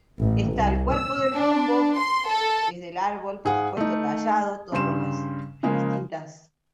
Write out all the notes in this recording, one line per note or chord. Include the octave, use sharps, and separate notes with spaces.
A1
C2
E6
D4
C6
A4
G#2 G#4 F5 F#5
A3 D#4
G2 C#3 G3 C6 E7
C#3 F3 G#3 A#3